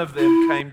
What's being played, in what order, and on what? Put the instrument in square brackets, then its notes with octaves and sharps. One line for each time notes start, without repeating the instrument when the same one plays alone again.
[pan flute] E4